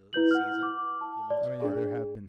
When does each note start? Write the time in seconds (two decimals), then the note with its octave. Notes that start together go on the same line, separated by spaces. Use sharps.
0.13 E4 B4 G6 F#7
0.31 F#5 F6
0.63 D6
1.01 A5
1.30 D5
1.62 D4 G#4